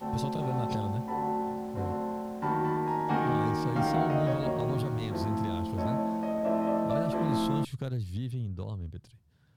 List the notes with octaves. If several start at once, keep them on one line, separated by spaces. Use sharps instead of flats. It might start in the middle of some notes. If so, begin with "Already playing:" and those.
Already playing: D3 F#3 A3 C4 G5 A5
D3 F#3 A3 C4
D3 F#3 A3 C4 A5 B5
D3 F#3 A3 C4
D#3 F#3 A#3 A5 B5
A5 B5
G#5 A#5
D#3 F#3 A#3 F#5 G#5
D#3 F#3 A#3 F5 G5
F5
E5 F#5
D#5 F5
C#5 D#5
D#3 F#3 A#3
F3 A3 C4 E4
F3 A3 C4 E4 C#5 D#5
C#5 D#5
F3 A3 C4 E4 D5 E5
D#5
D5 E5
D5 E5
F3 A3 C4 E4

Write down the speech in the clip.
O pessoal tá vendo na tela, né? Boa. Ó, isso aí são alguns alo- alojamentos, entre aspas, né? Olha as condições que os caras vivem e dormem, Petri.